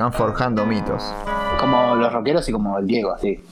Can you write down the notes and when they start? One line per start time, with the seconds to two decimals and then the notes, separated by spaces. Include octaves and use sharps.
0.14 F2 C3 D#5
0.57 G#2 B3
1.27 C#3 G#3 D5 B5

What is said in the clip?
van forjando mitos. Como los rockeros y como el Diego, así.